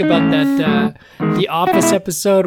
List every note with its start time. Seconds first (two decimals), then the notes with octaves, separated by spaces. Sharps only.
0.03 D#4
0.12 G#2 E3 A3 C#4
0.66 G#2 F#3 A3
1.20 E2 D#3 G#3
1.67 F#4
1.73 B2 G#3 E4
1.83 E4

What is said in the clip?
about that uh, the Office episode